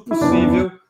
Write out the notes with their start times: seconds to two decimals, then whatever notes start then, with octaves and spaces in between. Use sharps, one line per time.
0.11 E4
0.21 F#1 E2 E3 D4
0.32 B3
0.43 D4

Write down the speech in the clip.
possível